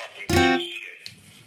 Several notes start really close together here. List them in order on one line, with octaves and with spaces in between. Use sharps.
F4 F#4 C4